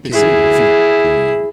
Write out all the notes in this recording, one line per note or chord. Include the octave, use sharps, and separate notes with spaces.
E4 G#4